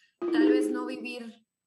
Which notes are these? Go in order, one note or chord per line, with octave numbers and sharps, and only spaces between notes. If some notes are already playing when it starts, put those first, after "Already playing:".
F4
E4
D#4
G4
G#4